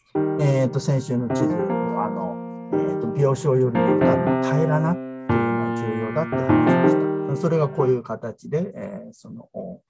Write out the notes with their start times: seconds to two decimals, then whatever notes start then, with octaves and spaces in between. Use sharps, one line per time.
0.15 D#3 G3
1.30 C3
1.40 D#3
1.50 F3
1.59 G3
1.69 F3 A#3
2.72 D#3 G3
3.75 F3 A#3
3.88 D#3 G3
4.01 C3 F3
4.13 C3 F3
4.26 C3
5.29 A#2
6.32 C3
6.49 A#2 D#3
6.66 C3 F3
6.84 D#3 G3
7.79 G3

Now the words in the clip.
えっ、ー、と、先週の地図、あの、えっ、ー、と、病床よりの歌でも平らなっっていうのは重要だって話をした。それがこういう形で、えー、その、